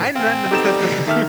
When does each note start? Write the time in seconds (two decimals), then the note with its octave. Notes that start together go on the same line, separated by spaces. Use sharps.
0.15 C4 F5 G#5
0.51 B3 D#4 G4 A4 E7
0.65 G3 D#5
1.07 D#3 A3 G4 E5 F6